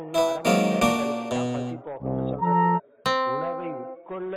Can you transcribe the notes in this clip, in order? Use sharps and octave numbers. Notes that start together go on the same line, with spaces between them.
E4 B4
D#3 F#3 G#3 A#3 C4 F4
A#2 A#3 D4 F#4 D6
B2
C2
F3 A4 A#5
C4